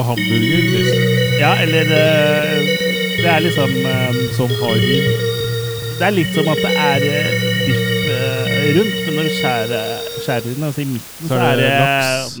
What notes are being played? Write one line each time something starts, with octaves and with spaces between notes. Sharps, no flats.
F#3 D#4
E4
B2
F#4
B4
F#3 A#4
B4
B2
B4
F#3 B4
G#4
F#3 A#4
F#3 A#4
B4
F#3
A#4
A#2 G#4
G#4
F#3 A#4
A#4
A#2
A#4
A#2
G#4
F#3 G#4
G#4
A#4
A#2
A#4
A#2
A#2
F#3
G#4
A#4
F#3
B4
A#2
F#3
B4
A#2 A#4
A#2
F#3
F#3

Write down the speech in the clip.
hamburger, Chris. Ja, eller eh, Det er liksom eh, Som har hiv. Det er litt som at det er eh, biff eh, rundt, men når du skjærer, skjærer inn, altså i midten, så, er det, laks.